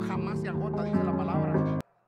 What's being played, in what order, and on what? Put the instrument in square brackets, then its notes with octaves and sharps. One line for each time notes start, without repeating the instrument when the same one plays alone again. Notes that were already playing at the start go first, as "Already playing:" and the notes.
Already playing: [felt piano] A2 F#3
D#2
D#2
D#2
G#3
F#2
C#4
D#3
G#1